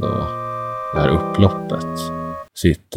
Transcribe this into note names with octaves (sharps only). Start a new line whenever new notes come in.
A#2 C5 D#5 D6
E3 G3 G5
E2 C#5 D#5